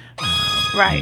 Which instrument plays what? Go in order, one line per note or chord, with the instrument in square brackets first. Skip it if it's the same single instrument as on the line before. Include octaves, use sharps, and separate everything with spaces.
[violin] D#6 G#6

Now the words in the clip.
uh, right.